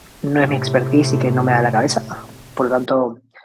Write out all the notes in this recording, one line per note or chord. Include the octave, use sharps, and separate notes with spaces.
A2 C3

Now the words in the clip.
no es mi expertise y que no me da la cabeza. Por lo tanto,